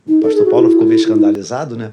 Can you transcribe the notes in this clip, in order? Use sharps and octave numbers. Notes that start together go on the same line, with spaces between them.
D#4
A4
G#4
F#4
E4
E4
D#4